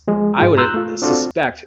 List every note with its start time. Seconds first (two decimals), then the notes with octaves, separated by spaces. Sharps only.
0.08 F3 G#3
0.38 G#2 G#3 F4
0.57 A#5 C6 E6 F#6 G6
0.74 A3 F4
1.02 C4 D4 F4 F#4 A4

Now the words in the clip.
I would suspect